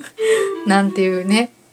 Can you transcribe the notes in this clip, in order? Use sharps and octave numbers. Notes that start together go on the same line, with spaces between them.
A4
G4
E4
E4
F#4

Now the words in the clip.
なんていうね。